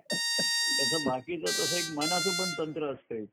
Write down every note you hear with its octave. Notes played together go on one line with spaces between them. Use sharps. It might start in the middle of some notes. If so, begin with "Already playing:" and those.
A#5
G4
F5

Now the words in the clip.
त्याचं बाकीचं तसं एक मनाचं पण तंत्र असतं.